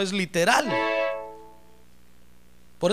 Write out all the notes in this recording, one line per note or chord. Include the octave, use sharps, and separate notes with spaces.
E4 A4 C#5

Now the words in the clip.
es literal. Por